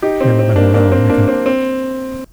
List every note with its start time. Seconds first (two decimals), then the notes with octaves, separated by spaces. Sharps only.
0.02 D#4 G4
0.21 C4
0.39 C4
0.56 A#3 D4
0.74 A#3 D4
0.92 C4
1.09 A#3 D4
1.28 C4
1.46 C4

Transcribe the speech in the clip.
ในวงการของเรานะครับ